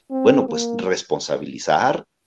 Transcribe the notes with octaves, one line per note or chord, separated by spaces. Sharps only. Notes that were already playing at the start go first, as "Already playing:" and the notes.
C4
A#3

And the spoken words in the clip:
Bueno, pues responsabilizar,